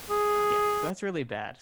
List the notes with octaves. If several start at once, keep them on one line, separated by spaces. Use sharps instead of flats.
G#4